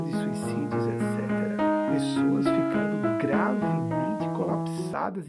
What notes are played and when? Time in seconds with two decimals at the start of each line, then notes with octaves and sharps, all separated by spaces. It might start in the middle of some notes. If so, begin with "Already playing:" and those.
Already playing: E3
0.13 G#3
0.42 A#2
0.71 A#2
1.00 G#3
1.29 G#3
1.59 D#4
1.88 C#3
2.16 C#3
2.45 E4
2.74 G#3
3.03 E4
3.33 G#3
3.62 E3
3.91 D#4
4.20 E3
4.49 E3
4.77 F#3